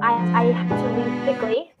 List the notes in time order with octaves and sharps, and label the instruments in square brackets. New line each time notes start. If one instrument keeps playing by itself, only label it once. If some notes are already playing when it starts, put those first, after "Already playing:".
Already playing: [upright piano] D3 G#3
[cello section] F3
[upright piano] B2 G#3 D4 G#4 B4 [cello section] B3